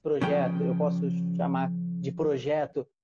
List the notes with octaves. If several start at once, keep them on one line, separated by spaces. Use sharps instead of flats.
C#3 F3 G5